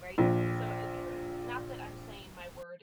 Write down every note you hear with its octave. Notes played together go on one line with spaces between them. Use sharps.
A#1 A#2